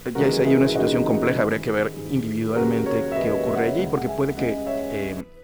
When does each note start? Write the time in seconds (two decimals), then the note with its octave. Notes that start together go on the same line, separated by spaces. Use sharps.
0.15 D#2 C#3 E3 G#3 F#4 A#4
0.45 E4 G#4
0.65 E4
0.75 D#2 C#3 E3 G#3 D#4 F#4
1.05 E4 G#4
1.35 G#2 D#3 G#3
1.96 G#2 D#3 G#3
2.49 B4
2.56 D#2 C#3 G#3 F#4 A#4
2.86 A#4 C#5
3.11 E5
3.16 D#2 C#3 G#3 B4 D#5
3.46 E5
3.55 F#5
3.64 C#5 E5
3.76 C#2 C#3 G#3
3.96 F#5
4.06 E5 G#5
4.36 C#2 C#3 G#3 D#5 F#5
4.66 C#5 E5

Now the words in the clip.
ya es ahí una situación compleja, habría que ver individualmente qué ocurre allí, porque puede que, eh,